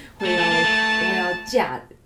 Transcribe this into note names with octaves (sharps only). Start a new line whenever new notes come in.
A3 A5
A3
A#3
A3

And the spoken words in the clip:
会要会要架